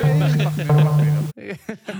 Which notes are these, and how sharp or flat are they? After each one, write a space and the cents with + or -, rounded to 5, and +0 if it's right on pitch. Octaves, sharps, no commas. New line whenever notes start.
D3 +40
D3 +30